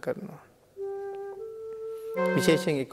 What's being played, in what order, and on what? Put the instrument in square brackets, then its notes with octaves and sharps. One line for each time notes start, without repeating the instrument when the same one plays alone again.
[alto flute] G4
A4
[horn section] F#3 C5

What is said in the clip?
කරනවා. විශේෂයෙන් එක